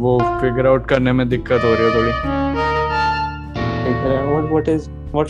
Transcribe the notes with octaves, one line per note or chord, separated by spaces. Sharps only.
F4
D5 D#5
C#4
A#4 D#5
A5 F6
A1 E2 A#2 F#4 A4 D5 F5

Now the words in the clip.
वो फिगर आउट करने में दिक्कत हो रही है थोड़ी figure out what what is what